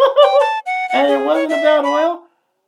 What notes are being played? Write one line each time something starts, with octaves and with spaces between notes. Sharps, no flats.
G5
A5
F#5
F#5
G#4
C#5
E5
B5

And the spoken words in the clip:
And it wasn't about oil.